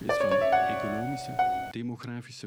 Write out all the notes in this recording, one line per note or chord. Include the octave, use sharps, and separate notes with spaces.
D5
C#5
C#5
E5
F#5
F#5